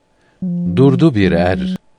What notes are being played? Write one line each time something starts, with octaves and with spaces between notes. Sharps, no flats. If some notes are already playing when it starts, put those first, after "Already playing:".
F#3
F3
F#3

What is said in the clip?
Durdu bir er,